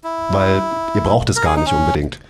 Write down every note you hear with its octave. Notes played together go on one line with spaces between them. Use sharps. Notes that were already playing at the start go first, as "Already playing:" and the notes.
E4
A#4
G#4
D#4
C#4